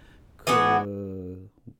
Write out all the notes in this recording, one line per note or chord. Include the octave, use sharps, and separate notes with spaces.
E3 B3 D4 F#4